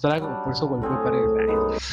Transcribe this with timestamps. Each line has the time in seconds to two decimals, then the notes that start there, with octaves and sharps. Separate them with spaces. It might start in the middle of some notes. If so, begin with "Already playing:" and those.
0.19 F#3 G3 D4
0.82 A2 C4 G#4 C#5
1.47 F#2 G#3 B3 D#4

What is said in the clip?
trago, por eso golpeo paredes.